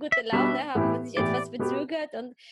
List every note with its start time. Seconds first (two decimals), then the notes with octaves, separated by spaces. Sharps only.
0.12 E5
0.32 B2 G3 B3 D4 E5
0.75 A2 E3 B3 E4 G4
1.17 A2 E3 B3 E4 G4 D5
1.59 B2 B3 G4